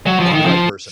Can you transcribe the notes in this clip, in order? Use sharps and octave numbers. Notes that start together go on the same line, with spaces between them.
F#3
F3
D#3
F3